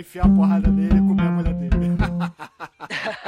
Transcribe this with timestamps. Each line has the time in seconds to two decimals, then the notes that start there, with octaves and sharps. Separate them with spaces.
0.23 G3
0.64 G3
0.91 G3
1.18 F3
1.46 F3
1.72 F3
1.99 F3